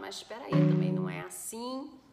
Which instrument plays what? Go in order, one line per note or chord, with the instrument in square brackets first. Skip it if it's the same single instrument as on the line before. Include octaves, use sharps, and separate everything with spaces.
[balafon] D#3 D4 [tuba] F#3